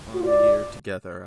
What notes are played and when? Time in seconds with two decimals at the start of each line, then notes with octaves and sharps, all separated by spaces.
0.14 F#4
0.20 F4
0.25 D5